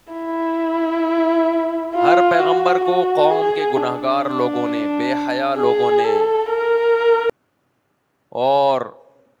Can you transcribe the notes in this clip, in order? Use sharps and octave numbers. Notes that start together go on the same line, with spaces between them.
E4
F4
F#4
F#4
G#4
D4
G#4
A4
A#4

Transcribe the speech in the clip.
ہر پیغمبر کو قوم کے گناہ گار لوگوں نے بے حیا لوگوں نے اور